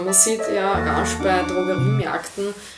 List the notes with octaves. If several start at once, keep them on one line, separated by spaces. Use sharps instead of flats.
D5 E5 A5
A4 C#5 D#5 E5
E2 A#3 F#4 A4 A5 A#6
D4 D#4 F#4 F#5 D6
C3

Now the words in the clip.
Man sieht ja rasch bei Drogeriemärkten,